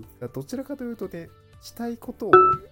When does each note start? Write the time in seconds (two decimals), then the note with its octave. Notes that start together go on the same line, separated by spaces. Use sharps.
2.33 F#4 E6